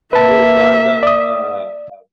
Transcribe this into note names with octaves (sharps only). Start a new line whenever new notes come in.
A#3 B4 E5 A5
D5 D#6